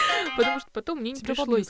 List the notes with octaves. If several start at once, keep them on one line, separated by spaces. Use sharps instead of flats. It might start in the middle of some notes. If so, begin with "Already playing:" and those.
Already playing: D#6
F4 G#4
C4
F4 G#4